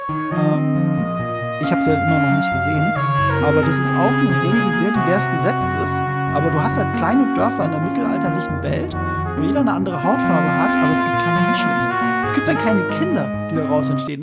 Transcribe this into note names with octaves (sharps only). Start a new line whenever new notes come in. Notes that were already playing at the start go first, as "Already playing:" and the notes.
Already playing: C#5
D#3
F3 D#5
C4
F3
A#2
A#2
A#2
C#4 F5
F#2
C#4
F#3
F#2
D#3
C#3 C#5
F#2
A#4
C4
C#3 G#4
C4
C#3
C3
A#3
A#3
C3 F#4
C3
C3
F#2
C#3
C#3
F#2
C#3
F#2
A#3
C#4
G#2
D#3 F4
C#4
A#3
D#3
F2
D#3
F2 F#4
F2
G#4
C#4
A#2
A#2
F4
C4
F3
C4
C4
A#2
A#2
F#3
A#3 F4
A#2
F#4
A#3
G#2 G#4
D#3
A#4
G#2
G#3 D#5
G#3
G#2
C4 D#5
C#3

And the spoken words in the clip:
Ähm, ich habe es ja immer noch nicht gesehen. Aber das ist auch eine Serie, die sehr divers besetzt ist. Aber du hast halt kleine Dörfer in der mittelalterlichen Welt, wo jeder eine andere Hautfarbe hat, aber es gibt keine Mischlinge. Es gibt dann keine Kinder, die daraus entstehen.